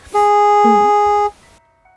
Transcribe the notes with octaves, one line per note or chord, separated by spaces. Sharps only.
G#4